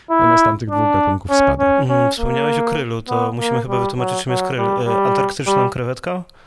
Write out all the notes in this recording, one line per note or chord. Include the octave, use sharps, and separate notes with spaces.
E4
D4
C#4
C#4
C#4
A#3
B3
A#3
G3
F#3
F#3
G3
G3
G3